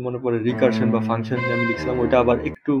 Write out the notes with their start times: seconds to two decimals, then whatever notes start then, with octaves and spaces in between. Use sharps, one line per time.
0.47 A2
1.36 C5
1.79 D#2